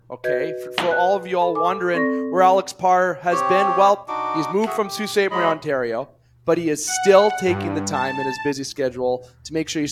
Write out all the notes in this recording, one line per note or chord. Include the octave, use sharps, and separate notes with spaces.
F#4 B4 D#5 G6 G#6
B4 F#6
A4 B5
G#5 D6
C4 A4 D5 C#6 A#6
C4 G4 C#5
D4 D#4 F#4 D6
F#4 G#4 E5 F#5
G4
F#3 G#3 D#5 B5
F#5
G2
A5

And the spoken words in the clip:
Okay, for, for all of you all wondering where Alex Parr has been, well, he's moved from Sault Ste. Marie, Ontario but he is still taking the time in his busy schedule to make sure he's